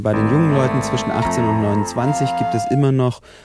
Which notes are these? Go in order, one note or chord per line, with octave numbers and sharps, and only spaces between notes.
G#1
A3
F2 A#5
F5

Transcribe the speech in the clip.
Bei den jungen Leuten zwischen 18 und 29 gibt es immer noch